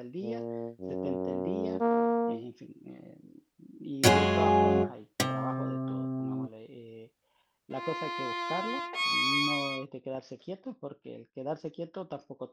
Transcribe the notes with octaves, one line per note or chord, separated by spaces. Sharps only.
A#2
F#2
A#3
F#2 F#3 G#3 F4 G#4
C3
F4
C#6 D#6